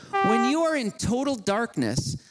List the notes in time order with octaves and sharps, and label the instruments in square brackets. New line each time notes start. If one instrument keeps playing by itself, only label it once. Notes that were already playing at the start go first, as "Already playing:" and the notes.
[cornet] G4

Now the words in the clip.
When you are in total darkness,